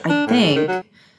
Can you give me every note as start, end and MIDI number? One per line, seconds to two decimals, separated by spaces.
0.09 0.26 62
0.27 0.40 45
0.43 0.54 44
0.55 0.63 51
0.68 0.77 54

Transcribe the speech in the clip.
I think